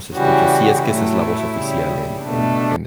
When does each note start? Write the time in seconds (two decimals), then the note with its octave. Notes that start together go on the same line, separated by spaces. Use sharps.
0.14 C#3 E3 G3 F#4
0.84 A2 F#3 A3 E4
1.54 C#3 G3
2.24 B2 A3 D4